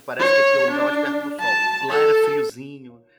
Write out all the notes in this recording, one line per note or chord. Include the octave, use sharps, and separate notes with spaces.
C#5
D4
A5
A4